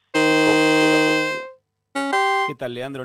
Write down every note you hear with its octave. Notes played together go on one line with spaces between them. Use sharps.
D#3 C5
C#4
G4 C6